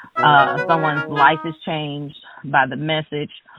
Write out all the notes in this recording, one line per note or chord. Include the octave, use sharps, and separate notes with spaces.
B2 E5
F#5
B2 D#5
C#5
F#3 B4
B4
C#4
A#4
D#3 A#4
D#4 G#4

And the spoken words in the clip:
uh, someone's life is changed by the message